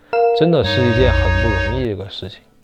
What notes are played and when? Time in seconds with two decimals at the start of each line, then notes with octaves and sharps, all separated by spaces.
0.13 A#4 F5 E7
0.64 G2 D#4 C#5
0.96 A#1 F2